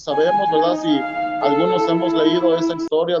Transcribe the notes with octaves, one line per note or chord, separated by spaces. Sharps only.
G#5
D#4
F5
A4
E4